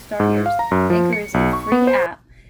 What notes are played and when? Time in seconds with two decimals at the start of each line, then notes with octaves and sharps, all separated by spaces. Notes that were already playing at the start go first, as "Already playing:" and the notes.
0.20 G#2
0.46 F5
0.59 A#5
0.71 F#2
0.90 F3
1.13 C#7
1.34 B1
1.53 C#6
1.72 B3
1.87 C5